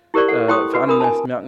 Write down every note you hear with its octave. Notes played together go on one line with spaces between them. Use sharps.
E4 G4 A#4 C5 D5 C#6
A4 F#5
E4 C5 G5 C6 C#6 D#6
F#4 B4
D4 A#4 B5 D#6
G#5 A5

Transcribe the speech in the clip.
äh, Verändernis merken